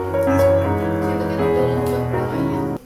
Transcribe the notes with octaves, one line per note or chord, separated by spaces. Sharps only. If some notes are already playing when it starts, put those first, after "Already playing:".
Already playing: F#2 F#4 A#4
E3
A#4 C#5
F#2
A#4 C#5
E3
G#2
E3
G#2
E3
E2 E4 G#4
B2
E2
B2
G#2 F#4 A#4
D#3 C#4 E4
G#2 D#4